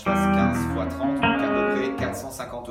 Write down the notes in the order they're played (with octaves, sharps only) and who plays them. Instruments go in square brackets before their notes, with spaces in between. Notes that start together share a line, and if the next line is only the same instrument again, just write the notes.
[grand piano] E2 [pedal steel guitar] G3
[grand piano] E2
B2
E2
C#3
C#4
C#3
[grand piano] C#3 [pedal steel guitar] A#3
[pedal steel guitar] G#3 [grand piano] C#4
[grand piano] C#4
C#4
A#3
G2